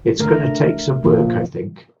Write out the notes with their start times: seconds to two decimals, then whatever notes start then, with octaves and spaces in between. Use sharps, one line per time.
0.20 D3 A3 A#4
1.04 A#2 F3 A#3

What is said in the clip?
It's going to take some work, I think.